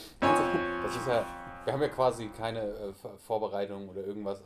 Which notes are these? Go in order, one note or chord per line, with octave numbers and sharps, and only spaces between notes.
F2 C#5 G#5